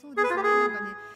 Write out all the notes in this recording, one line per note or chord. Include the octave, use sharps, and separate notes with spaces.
G#4
B4
F4
G4
G#4